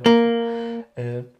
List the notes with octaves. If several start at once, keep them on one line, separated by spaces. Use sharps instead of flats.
A#3